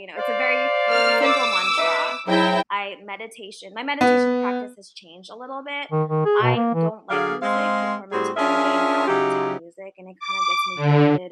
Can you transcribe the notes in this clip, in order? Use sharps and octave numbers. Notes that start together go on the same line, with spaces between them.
C5 D5 F5
A#3 F6
D6 E6
D#4 B4 E5
G#2 F#3 E4 G5
B3
D#3
D#3
G#4
B2
A#3
E3
D3 F#3 G#4 D5 F5
G#3 C4 F5
A2 G3 C4 F#4 G#4
C#4 D4 F4 G#4 A#4 E5
C#3 F#3 D#4 E4 G4
D6
D3